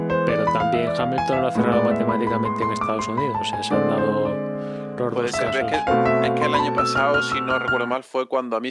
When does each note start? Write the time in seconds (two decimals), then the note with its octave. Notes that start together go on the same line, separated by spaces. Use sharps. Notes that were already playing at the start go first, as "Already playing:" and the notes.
Already playing: E3 G#3 B3
0.10 C5
0.29 D5
0.47 B5
0.60 F5
0.74 E5
0.87 D5
1.00 F5
1.18 G#5
1.32 E5
1.37 F5
1.55 A2 G#3 B3
1.72 D5
1.91 E5
2.09 B5
2.27 B5
2.45 C6
2.62 C6
2.81 D6
2.99 C6
3.17 B5
3.34 A5
3.53 G#5
3.70 D3 G#3 C4 D5
3.98 C5
4.25 D5
5.34 E5
5.46 E5
5.61 F5
5.74 G#5
5.87 B2 A3 C4 F5
6.06 E5
6.23 F5
6.41 C6
6.54 B5
6.59 A5
6.78 E6
6.95 F6
7.14 F6
7.32 E6
7.50 F6
7.68 F6